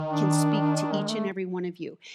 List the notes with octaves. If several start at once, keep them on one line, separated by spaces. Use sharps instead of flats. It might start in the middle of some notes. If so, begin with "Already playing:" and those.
Already playing: D#3
D4
D4
G#3
A3